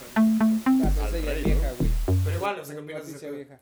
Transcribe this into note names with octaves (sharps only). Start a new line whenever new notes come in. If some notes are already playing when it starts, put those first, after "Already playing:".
A3
A3
C4
G1
G1
D#1
F#2